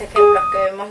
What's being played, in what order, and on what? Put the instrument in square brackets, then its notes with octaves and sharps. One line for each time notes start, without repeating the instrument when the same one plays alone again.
[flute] G#4 [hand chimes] D#6